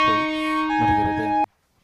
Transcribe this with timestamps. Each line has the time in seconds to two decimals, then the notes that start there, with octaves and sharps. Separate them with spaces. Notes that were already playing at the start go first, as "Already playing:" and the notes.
Already playing: D#4 C#6
0.69 G#5